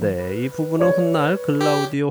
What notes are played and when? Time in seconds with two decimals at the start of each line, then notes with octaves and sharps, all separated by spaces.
0.18 B4
0.79 C#5 D5
1.61 G4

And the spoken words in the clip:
네, 이 부부는 훗날 글라우디오